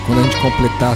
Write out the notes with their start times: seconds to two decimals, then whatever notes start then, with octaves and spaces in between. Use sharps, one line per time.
0.12 D#4
0.23 C#5
0.34 A#4